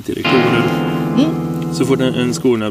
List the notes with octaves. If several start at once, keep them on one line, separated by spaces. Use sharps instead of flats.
E2 D3 G#3 C4 F4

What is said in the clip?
till rektorer. Så fort en, en skola